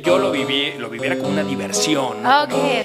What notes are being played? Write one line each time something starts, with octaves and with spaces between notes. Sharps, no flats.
G#2 D#3 C4 D#4
C#3 D4
C3
G2 D3
G#3 B3
E3 G#3 B3 C4 D4 F4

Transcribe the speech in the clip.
yo lo, viví, lo viviera como una diversión, no, Ah, como- ok,